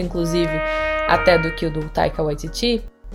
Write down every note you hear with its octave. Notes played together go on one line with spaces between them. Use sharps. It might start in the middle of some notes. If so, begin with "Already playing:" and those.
D#4
A#4